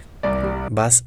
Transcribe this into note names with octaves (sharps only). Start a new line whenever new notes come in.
C2 D5
G3